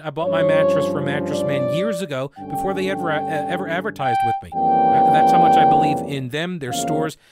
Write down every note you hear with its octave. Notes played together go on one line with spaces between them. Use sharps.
G2 F3 C#4 C#5
D5
G2 D3 A3 C#4 G5
G5
G5
F2 E3 G3 A#3 C#4 G5
E2 C#3 F3 A#3 C#4 F5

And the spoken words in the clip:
I bought my mattress from Mattress Man years ago before they ever, uh, ever advertised with me. Uh, that's how much I believe in them, their stores,